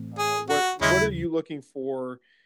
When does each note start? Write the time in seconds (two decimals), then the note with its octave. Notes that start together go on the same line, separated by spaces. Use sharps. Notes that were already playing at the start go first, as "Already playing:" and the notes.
Already playing: A2 E3 A3 C4
0.18 G#4
0.49 F#4
0.81 D#2 C#3 F#3 G#3 C#4 E4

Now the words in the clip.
Uh, what what are you looking for